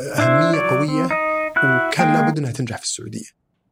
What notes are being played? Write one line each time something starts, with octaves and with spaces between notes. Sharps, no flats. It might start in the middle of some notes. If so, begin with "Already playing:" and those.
D4 E4 C5 E5
F#3 C#5 D5
C4
D#4 D#5
E4 F#4 F#6
G#3 A#3 G5